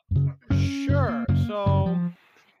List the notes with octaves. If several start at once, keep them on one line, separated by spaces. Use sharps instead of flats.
F#2 C#3
F#2 C#3 C#4
F#2 C#3
A#3
F#2 C#3 A#3
F#2 C#3 F#3
F3